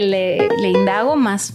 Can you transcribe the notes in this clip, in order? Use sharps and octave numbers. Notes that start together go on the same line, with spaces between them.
G#4
A#4
B4